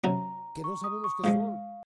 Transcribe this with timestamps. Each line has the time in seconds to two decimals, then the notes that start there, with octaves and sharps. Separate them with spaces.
0.04 C3 F#3 C#4 F#4 A#5
0.64 C#6
0.84 D#6
1.04 C#6
1.24 G#2 F3 G#3 F5